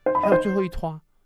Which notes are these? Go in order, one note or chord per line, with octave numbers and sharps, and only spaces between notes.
C5
B5
D#5
C5